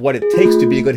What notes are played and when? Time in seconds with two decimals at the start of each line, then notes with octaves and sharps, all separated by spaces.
0.22 G#4
0.34 F4
0.45 A3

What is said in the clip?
what it takes to be a good